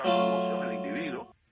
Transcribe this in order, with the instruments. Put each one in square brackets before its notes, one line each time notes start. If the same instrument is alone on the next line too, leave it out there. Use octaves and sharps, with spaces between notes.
[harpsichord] F#3 A3 F4